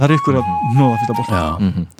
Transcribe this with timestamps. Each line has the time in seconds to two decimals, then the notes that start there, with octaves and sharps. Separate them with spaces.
0.08 C#6
0.39 G#5
0.75 G#5
1.14 A#5
1.31 D6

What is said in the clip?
það er ykkur að Mhm. nóða fyrsta bótt Já, Mhm.